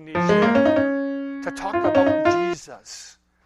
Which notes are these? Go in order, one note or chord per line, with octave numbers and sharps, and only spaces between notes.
F3
G#3
A#3
C#4
D#4
C#4
F4
D#4
C#4
D#4
F4